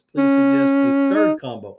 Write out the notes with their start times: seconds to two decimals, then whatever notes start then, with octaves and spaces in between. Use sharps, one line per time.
0.18 C#4
1.15 D#4